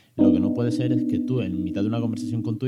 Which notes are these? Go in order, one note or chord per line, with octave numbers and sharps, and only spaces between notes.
B3 D4 D#4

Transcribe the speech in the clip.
Lo que no puede ser es que tú en mitad de una conversación con tu